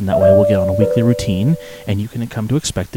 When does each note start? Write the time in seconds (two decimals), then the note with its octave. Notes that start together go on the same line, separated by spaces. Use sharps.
0.12 E5
0.21 D5
0.81 B4